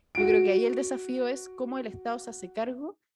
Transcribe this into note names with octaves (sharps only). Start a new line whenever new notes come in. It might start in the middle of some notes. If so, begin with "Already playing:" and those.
F#4 D7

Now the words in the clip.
yo creo que ahí el desafío es cómo el Estado se hace cargo